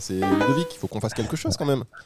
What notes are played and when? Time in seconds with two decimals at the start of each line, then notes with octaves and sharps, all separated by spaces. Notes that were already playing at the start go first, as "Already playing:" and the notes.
0.22 G4
0.31 D#4
0.41 B4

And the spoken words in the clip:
C'est Ludovic, il faut qu'on fasse quelque chose quand même.